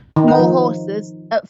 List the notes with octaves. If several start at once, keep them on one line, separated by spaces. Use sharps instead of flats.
D#3
D#4
F3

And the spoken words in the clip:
more horses at